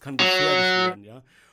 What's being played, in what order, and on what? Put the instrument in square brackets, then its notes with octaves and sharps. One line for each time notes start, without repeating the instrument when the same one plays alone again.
[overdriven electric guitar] F#3